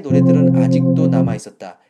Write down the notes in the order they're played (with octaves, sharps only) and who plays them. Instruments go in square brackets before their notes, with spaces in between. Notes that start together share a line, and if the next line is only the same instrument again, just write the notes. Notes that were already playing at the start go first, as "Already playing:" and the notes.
[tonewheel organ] C3 F3 C4